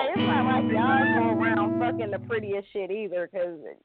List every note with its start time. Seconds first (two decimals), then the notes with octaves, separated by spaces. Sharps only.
0.16 G#2 B2 A#3 D#4 B4
0.76 E4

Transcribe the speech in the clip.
say it's not like y'all go around fucking the prettiest shit either, because